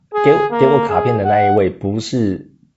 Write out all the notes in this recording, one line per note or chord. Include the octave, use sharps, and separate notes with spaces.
G#4
A#3
G#4
F#5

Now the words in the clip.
给我给我卡片的那一位不是，